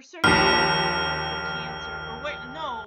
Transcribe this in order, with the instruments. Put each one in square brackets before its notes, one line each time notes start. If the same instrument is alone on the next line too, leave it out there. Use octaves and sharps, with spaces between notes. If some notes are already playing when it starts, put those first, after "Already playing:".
[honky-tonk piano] A#1 D#2 [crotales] F6